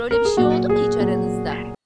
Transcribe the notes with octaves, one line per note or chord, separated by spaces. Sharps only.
A#4
G#4
A#2 F#3 F#4
G#4
A#2 F#3